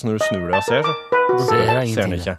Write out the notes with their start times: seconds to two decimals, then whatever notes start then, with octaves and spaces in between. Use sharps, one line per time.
0.21 D#5
0.53 A5
0.68 A#4
0.84 D6
1.12 B4
1.29 F#4
1.48 A4
1.68 A5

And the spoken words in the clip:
så når du snur deg og ser, så burde, ser, er det ser den ikke.